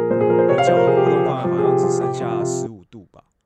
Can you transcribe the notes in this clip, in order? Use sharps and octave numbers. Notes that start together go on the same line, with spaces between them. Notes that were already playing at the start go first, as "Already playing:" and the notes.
Already playing: A#2 F3 G#4 A#4
A#2 C5
G#4
F3 A#4
C5
C3 C#5
F5
F3 C5
A#4
C3 G#4
G4
F3 G#4
G4
C3
F3
G#4
C3 G4
F3 F4
C3 G4
F3 F4
F4
C3